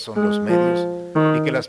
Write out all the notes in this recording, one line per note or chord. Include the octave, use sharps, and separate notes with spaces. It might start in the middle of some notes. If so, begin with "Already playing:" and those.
G#3
F3
D#3